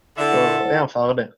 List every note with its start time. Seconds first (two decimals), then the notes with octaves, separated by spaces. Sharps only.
0.18 D3 E4 A4 E5 F#5